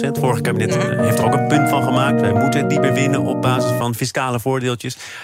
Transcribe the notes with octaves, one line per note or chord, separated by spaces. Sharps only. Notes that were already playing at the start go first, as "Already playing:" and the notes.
Already playing: A#3
D3
F#3
B2 D5
A#3 D#5
B2 F#5
D#4 F5
B2
D#5
A#3
B2 F5
F#3
D#5
B2
D4
B2
D#5